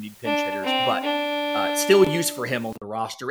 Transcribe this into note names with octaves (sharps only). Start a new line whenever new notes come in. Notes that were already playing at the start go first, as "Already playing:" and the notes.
D4
C4
D4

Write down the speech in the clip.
need pinch hitters, but uh, still use for him on the roster.